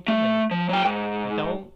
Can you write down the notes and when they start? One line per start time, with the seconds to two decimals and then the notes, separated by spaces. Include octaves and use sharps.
0.08 A3
0.51 F3
0.69 F#3 G5
0.85 G#2